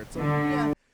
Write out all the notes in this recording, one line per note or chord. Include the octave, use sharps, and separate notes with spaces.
D3